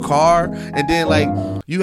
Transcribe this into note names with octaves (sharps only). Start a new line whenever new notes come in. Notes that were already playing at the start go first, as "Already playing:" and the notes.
Already playing: E2 C#3 E3 G3 A#3
G#5
F2 E3 G#3
G#5
G#5
G#1 G2 F3 C#5
F5
E5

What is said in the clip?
car, and then like you